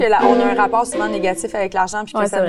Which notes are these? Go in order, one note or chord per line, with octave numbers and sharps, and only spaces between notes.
B3 C4 G4 A#4 B4 F5
E4 F4 C5 D5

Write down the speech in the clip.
que là, on a un rapport souvent négatif avec l'argent puis que Ouais, ça c'est